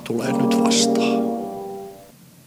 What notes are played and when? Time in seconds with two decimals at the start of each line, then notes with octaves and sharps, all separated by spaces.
0.17 D#2 C#3 G3 A#3
0.73 E2 C#3 G3
1.27 G2 G3